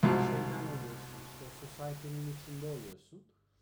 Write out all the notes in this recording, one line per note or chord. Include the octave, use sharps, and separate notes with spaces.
C2 G#2 B2 F3